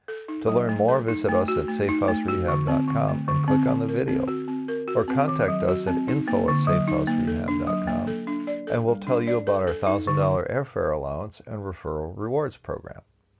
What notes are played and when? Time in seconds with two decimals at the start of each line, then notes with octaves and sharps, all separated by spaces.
0.08 A4
0.28 D#4
0.48 F#3
0.69 A3
0.88 A4
1.08 D#4
1.29 A3
1.48 F#4
1.68 A3
1.89 D#4
2.08 A3
2.28 F#4
2.48 D3
2.68 C4
2.88 D3
3.08 A3
3.28 D3
3.48 C4
3.68 C4
3.89 A#4
4.08 C4
4.28 F#4
4.48 C4
4.68 A#4
4.88 F#4
5.08 C4
5.28 D#3
5.48 F#3
5.68 F#4
5.87 C4
6.08 D#4
6.28 A#3
6.48 D3
6.67 F#3
6.88 D#4
7.07 A#3
7.28 A4
7.48 D4
7.67 F#3
7.87 A#3
8.07 A4
8.27 D4
8.47 D5
8.67 A4
8.88 G3
9.07 D4
9.27 D5
9.47 A4
9.67 A4
9.87 D#4
10.07 D3